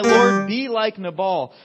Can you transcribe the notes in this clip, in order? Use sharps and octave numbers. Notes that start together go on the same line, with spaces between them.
A#3
G4
G3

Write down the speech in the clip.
Lord be like Nabal.